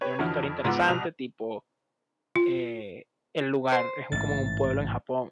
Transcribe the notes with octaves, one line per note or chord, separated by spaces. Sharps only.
G4 B4 C#5
F2 D3 E3 F3 F#4 F6
F2
G#2 G#3 B3 F4 D6 E6
C2 B2 D#6 F7
F4
C5
A1 G#2 A6